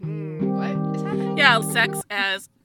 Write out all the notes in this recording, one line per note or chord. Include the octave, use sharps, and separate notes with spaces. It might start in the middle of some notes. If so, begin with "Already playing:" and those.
D#3
G3 C4 G4
D#3
G3 C4 G4
D#3
G4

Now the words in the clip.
mm, what is happening? Yeah, sex as